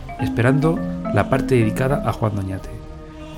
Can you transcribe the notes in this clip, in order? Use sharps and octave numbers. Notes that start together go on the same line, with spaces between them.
F5
C4 G#5
C4
F5
F3
A3 E5
C4 B4
F3
G#3 E5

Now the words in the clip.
Esperando la parte dedicada a Juan Doñate.